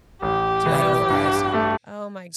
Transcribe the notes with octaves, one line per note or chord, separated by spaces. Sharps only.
A1 G4
E3
G2
A3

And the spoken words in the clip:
Do write an another override. policy. Oh my goodness.